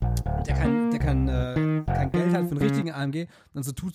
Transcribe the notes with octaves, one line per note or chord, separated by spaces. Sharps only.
A#1
D1
C2
A#3
C2
D#3
F1
F3
C#3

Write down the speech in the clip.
der kann, der kann, äh, kein Geld hat für einen richtigen AMG, dann so tut